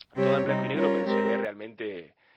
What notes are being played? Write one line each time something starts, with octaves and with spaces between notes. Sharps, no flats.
C3 G3 C4 G4 C#5
C3 G3 C4 D#4
G3 C#4 F4 A#4 C#5
G#3 C4 G4 A#4